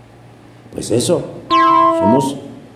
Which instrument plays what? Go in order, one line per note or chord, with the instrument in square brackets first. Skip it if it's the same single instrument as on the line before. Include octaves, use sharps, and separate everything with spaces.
[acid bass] E4 [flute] C6
[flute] A#5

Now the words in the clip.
Pues eso, somos,